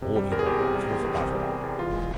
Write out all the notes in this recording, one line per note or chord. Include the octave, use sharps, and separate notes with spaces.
C3
G3
E2 A#4
G#4
E2 G4
C3
G3
E2
E2
C3
G3
E2
E2
E3 F4
G#3